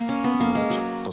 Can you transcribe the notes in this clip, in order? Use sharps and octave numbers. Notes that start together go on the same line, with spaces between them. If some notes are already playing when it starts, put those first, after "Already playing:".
Already playing: A#3
C#4
B3
A#3
G#3
F#3